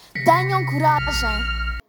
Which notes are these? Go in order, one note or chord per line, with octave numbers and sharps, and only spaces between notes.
C3 A#6 B6 C#7
A#1 F6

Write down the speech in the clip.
tenham coragem.